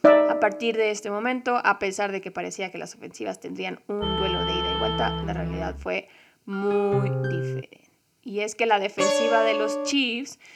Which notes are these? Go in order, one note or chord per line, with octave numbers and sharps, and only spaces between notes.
D#4 D5 E5
C#2 E3 A4 G7
F6
G#4
C3
G6
D4 C#5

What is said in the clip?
A partir de este momento, a pesar de que parecía que las ofensivas tendrían un duelo de ida y vuelta, la realidad fue muy diferente y es que la defensiva de los Chiefs